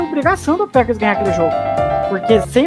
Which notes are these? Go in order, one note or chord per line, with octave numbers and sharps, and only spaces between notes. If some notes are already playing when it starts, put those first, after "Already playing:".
Already playing: G5 A#5
F5 A5
E5 G5
E5 G5
E5 G5
D5 F5
E5 G5
D5 F5
E5 G5
D5 F5
F5
C#5 E5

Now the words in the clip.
obrigação do Packers ganhar aquele jogo. Porque sem